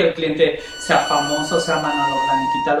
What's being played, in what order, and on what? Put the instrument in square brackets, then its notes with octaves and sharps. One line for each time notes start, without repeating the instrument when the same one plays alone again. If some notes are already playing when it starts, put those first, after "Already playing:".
[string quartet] F#6
A#5